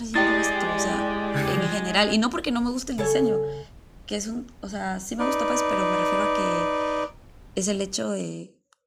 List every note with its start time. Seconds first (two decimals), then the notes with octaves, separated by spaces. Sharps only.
0.15 G#3 E4 G4 D5 D#5 G5 A6
2.98 C#3 A4 C#5
5.19 D#4 B4 D5